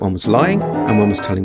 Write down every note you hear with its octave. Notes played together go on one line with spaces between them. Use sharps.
D#3 E3 F#3 C#4 E4
B1 E2
G#4 B4 C5 E5 G5 G#5
D4 D#4 G#4 F5 F#5 A#5
C#4 D5 A#6 C#7 D#7
D5 A#5 E6 G6